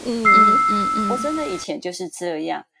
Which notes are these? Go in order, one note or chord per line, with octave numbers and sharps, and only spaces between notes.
E6 C7